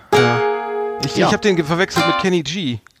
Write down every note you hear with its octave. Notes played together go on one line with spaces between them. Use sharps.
A#3 G#4 A#4 F#5
C4 F4 D5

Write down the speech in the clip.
ja. Ich, Ja. ich habe den verwechselt mit Kenny G.